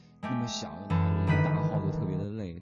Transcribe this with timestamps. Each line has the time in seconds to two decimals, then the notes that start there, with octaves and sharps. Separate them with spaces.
0.23 G#3 A3 G4
0.90 F#2 E3 A4
1.27 G1 D#3 B4 B6 D#7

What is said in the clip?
那么小就拿着一个大号就特别的累。